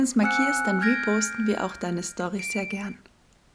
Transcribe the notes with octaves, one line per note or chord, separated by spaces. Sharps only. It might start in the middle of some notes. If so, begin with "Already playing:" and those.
C4 G#5 E6 F#6 C#7
F6 G6 G#6 A#6 D7
D7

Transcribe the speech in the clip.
uns markierst, dann reposten wir auch deine Story sehr gern.